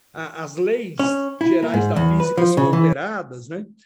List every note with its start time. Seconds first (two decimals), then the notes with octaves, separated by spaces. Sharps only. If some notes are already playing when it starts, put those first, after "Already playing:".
0.99 C#4
1.41 E4
1.62 A#3
1.74 G#2
1.96 E2
2.20 B4
2.37 F3
2.57 C#3
2.73 E3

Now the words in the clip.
as leis gerais da física são alteradas, né?